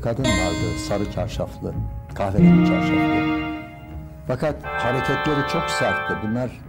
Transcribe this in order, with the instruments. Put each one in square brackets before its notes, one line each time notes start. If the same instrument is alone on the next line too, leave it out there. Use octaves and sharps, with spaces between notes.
[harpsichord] D#4 C6
[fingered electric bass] F3 [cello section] A#3 D#4 F5
[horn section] F#4 A4 C5 D5 G5